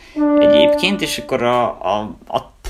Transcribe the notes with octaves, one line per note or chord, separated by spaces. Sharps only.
D4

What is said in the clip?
egyébként, és akkor a, a, a